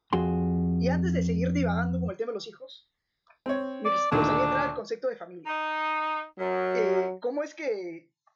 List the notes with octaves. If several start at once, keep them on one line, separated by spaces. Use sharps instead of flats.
F2 F#4 G#4 C6
C4 C#5
D5
D2 A#2 D#3 D4
D#4
F#2 F#3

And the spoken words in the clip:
Y antes de seguir divagando con el tema de los hijos, me gustaría entrar al concepto de familia. Eh, ¿Cómo es que